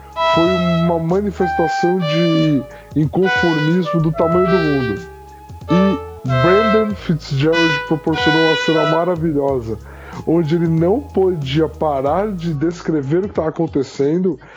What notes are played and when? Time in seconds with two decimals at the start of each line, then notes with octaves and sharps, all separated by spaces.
0.17 E5 B5
1.40 G5
2.02 D5
3.24 B4 F#5
3.86 D5
4.16 E5
4.46 G4
5.69 A4 D5
6.30 C5 E5
7.53 B4
8.14 B4 F#5
8.76 E5